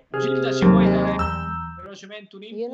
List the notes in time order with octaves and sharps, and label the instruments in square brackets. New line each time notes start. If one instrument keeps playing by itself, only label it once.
[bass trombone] C3 [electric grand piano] G#4 [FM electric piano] F6
[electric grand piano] D#2 [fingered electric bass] F#3
[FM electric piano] E2 A#5 G6 [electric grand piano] E6